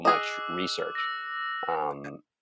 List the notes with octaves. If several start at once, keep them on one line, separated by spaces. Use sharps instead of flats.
G#4 D#5 D6 E6 F#6
E6 A#6